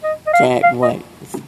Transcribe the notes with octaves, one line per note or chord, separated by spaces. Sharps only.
D#5
D#5
F5
F5
D#5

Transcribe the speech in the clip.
that what